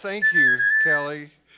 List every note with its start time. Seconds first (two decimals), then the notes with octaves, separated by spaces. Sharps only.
0.22 A6
0.34 A6
0.47 G#6
0.59 G#6
0.70 A6